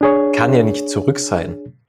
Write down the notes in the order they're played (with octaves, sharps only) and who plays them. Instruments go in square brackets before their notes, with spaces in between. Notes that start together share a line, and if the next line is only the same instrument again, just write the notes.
[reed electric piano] D4 G#4 C#5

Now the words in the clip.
kann ja nicht zurück sein.